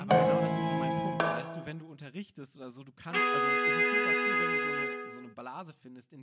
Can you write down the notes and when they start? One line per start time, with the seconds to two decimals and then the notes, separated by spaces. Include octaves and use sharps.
0.11 A1 D#3 G#3 E4 C5 F#5 G#5
1.20 E3
3.11 B3 G#4